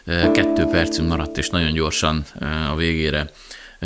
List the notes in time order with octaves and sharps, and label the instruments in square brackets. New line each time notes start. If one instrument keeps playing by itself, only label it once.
[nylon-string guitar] A3 D4 E4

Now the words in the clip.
Kettő percünk maradt, és nagyon gyorsan a végére